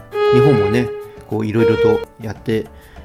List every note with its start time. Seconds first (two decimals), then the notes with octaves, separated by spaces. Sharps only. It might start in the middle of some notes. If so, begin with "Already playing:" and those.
0.14 G#4
1.58 A#4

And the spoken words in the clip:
日本もねこういろいろとやって